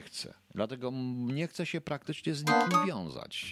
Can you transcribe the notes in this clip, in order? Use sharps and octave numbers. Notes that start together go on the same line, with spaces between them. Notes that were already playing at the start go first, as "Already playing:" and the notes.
A#3 B3 D4 B4 C5 D#6
D4 C#5 D#6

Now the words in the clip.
chcę. Dlatego nie chcę się praktycznie z nikim wiązać,